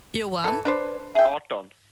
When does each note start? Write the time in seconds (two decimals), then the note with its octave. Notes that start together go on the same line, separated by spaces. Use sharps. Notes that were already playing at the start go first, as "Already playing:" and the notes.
0.44 E3 A4
0.65 D4 B4 C5
1.15 G#4 E5 G5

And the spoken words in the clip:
Johan. 18.